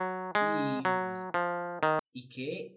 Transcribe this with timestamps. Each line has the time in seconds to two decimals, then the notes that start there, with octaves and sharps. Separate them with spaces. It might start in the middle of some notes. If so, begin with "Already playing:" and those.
Already playing: F#3
0.35 G#3
0.85 F#3
1.34 F3
1.83 D#3